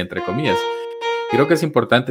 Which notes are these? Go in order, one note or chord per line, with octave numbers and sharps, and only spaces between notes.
F4
A#4
A#4
G#4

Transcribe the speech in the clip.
entre comillas. Creo que es importante